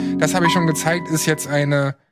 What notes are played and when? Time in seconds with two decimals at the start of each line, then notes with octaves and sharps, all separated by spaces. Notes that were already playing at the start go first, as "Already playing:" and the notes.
Already playing: F#2 C#3 F#3 B3 D#4
0.44 B5